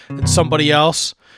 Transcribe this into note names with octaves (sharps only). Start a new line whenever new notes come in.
C#3
F#2 B2 D#3 F#3